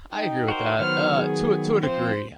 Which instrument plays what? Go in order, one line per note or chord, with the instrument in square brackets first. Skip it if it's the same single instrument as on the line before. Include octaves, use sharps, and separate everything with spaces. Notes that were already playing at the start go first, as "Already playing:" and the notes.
[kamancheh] D#4 G5
[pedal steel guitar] F#4 A#4 C5
[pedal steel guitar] D#3 F#3 B3 [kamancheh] C5 F6
[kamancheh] G#4
[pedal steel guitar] F3 C4 [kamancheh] C5